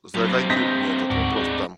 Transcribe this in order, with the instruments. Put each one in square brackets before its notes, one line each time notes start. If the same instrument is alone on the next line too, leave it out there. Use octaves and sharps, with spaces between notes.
[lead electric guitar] G2 C3 [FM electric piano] F#3
[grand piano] C4 A#6 B6 [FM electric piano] D#5 D#6 G6
[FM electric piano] G5
[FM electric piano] D2 G#2 [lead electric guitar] F#4 D5
[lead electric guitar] D4 D#4 [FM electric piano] G#4 D6